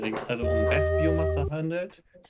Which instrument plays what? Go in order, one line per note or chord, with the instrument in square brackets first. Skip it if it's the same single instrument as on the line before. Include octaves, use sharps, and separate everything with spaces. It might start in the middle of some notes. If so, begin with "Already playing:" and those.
[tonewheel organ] E2 G4 [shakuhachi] D#5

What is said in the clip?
Regel also um Restbiomasse handelt.